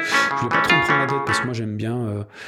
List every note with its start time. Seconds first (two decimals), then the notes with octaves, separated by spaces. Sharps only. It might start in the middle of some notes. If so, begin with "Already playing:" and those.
Already playing: E4
0.12 E3 A3 C#4
0.31 C#3
0.51 E3 A3 C#4
0.70 C#3 F4
0.89 E3 A3 C#4
1.09 C#3
1.27 E3 A3 C#4